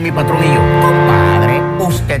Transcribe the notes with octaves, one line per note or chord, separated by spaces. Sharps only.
D3 F3